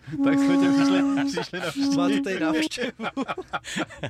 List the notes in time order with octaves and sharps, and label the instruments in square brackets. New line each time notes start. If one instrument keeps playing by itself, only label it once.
[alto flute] D#4
C#4
C#4
D#4